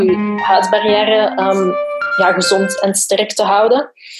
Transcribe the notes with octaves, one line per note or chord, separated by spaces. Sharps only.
G#3
A#5
C4
D5
F6
C5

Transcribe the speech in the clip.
uw huidbarrière ehm, ja, gezond en sterk te houden.